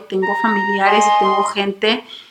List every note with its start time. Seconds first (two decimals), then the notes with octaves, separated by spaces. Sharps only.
0.23 A#5
0.86 D#5 G#5 C6